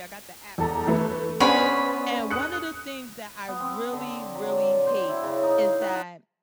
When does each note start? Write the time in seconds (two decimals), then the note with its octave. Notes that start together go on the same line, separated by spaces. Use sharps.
0.58 E2 A4 A#5
0.87 E3 A3 B4
1.40 B3 C#4 D4 C5 G#5 B5
2.31 D#6 F#6 C#7
3.48 B3
3.60 C4
3.93 D3
4.35 F#3
4.57 D5
4.87 C5
5.09 E4
5.23 C#3
5.43 D#4
5.57 F5
5.82 F#4